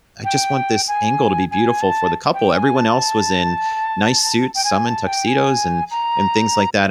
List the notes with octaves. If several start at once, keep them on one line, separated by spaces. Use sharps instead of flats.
G5
G#5
G#5
A5
G5
G#5
A5
G5
G#5
A5
G5
G#5
A#5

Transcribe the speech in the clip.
I just want this angle to be beautiful for the couple. Everyone else was in nice suits, some in tuxedos, and and things like that.